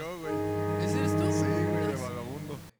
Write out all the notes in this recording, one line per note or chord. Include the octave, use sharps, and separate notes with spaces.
G2 D#3 E3 D#4 G#4